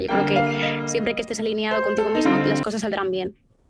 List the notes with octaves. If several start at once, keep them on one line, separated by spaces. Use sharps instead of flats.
D3 G3 A#3 G5
F5
D#5
C5
A4
D#4
D3 G3 C4 F4